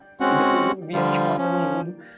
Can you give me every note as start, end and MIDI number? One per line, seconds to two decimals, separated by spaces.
0.20 0.72 56
0.20 0.72 60
0.20 0.72 61
0.20 0.72 66
0.20 0.72 78
0.94 1.37 50
0.94 1.37 53
0.94 1.37 55
0.94 1.37 65
1.38 1.81 53
1.38 1.81 61